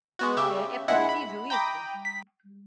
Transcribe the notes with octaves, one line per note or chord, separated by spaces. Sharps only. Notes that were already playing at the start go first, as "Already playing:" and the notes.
G#3 B3 F#4
C#3 G4 E5
A#1 G#3 E4 F#5
B5
G5 A#5 B5 D6 D#6
B6